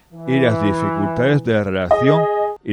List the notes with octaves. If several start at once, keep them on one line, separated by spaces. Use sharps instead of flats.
E3
G#4 D#5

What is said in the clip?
y las dificultades de la relación y